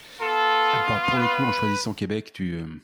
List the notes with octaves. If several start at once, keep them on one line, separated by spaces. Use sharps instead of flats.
B3 F4 A4
B4